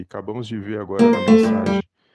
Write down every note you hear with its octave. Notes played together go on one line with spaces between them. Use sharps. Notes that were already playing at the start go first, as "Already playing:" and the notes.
A#3
C5
A3
G2
G3